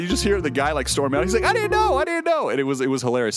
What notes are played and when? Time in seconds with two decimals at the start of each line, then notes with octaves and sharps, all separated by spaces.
0.10 C2 F4
0.37 A#2 F3
0.64 C2
0.91 A#2 F3
1.16 C2 F#4
1.44 A#2 F3
1.64 F4
1.70 C2 F#4